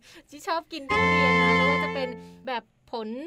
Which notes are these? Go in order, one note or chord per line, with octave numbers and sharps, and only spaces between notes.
F2 A4 C6